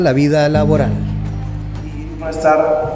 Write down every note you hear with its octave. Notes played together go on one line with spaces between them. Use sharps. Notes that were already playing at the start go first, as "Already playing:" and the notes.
G#1 G#3